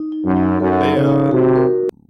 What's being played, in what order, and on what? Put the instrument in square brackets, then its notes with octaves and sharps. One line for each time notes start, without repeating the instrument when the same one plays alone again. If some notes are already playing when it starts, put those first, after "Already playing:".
Already playing: [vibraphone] D#4
D#4
[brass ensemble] F#2
[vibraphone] D#4
[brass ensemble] F#2 [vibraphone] A4
[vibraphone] C#5
[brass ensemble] C#3
[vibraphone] D#4
[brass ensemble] C3 [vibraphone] F#4
[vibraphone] A#4